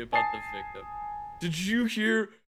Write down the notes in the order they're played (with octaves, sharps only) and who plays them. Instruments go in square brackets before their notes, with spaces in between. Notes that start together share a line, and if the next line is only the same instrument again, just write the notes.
[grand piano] G#5 A5 D#6 A6 C7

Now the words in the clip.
about the victim. Did you hear